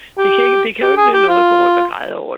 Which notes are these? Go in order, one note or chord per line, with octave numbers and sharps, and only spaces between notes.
G4
G4
G#4
G4
F4